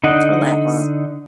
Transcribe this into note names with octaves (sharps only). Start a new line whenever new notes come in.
D3 D#4 D#5 F#5